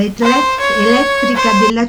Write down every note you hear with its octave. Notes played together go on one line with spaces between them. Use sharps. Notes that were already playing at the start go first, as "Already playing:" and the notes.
C5
C#5
C5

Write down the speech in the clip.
elettrica della